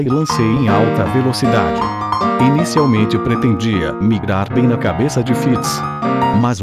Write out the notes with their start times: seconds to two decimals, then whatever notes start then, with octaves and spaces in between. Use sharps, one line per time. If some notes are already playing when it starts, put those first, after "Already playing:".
0.10 D#6
0.29 D#2 C6
0.67 D#3 G3 A#3
1.06 G#2
1.44 G3 A#3
1.78 A#5
1.81 G#2 C6
2.01 D6
2.12 C6
2.21 G3 A#3 D6
2.40 A#5
2.58 A#2 D#5
2.77 C6
2.96 F3 A#3 D#6
3.15 D6
3.30 D6
3.35 A#2 D#6
3.73 F3 A#3 D#6
4.12 C2
4.50 C3 D#3 A#3
4.88 C2
5.26 C3 D#3 A#3
5.55 D#6
5.64 D2 D6
5.78 D6
5.83 D#6
6.02 C3 G3 A#3 D6
6.22 A#5